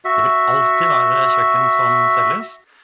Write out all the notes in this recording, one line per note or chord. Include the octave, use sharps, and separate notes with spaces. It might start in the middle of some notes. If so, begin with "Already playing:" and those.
F#4 E5